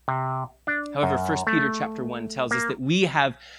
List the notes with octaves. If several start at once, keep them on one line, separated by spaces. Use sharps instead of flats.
C3
D4
F#2
A3
A#3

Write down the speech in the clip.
However, 1 Peter chapter 1 tells us that we have